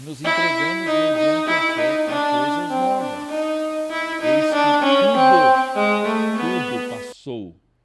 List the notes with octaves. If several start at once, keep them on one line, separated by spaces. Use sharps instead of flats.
E4
D#4
D#4
E4
D#4
D4
C4
D4
D#4
E4
D#4
D4
C#4
C4
G#3
A3
B3